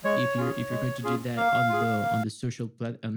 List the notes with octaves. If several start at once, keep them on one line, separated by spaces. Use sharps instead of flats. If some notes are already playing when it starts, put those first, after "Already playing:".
G#3 C#5
C#4 F4 G#4
G#3
C#4 F4 G#4
A#3 F5
F4 G#4
A#3